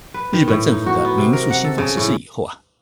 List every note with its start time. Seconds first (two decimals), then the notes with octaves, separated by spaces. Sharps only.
0.14 B4
0.33 D#3
0.48 A2
0.71 D#4
0.86 F#4
1.05 B3
1.18 C3
1.33 A#4
1.50 F#5
1.64 A4
1.78 C#3
1.97 A2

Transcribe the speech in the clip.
日本政府的民宿新法实施以后啊，